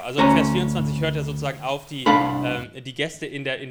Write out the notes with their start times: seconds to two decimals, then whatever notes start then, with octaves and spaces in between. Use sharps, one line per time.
0.18 D2 C#4 A#5
2.06 C2 D4 F5 B5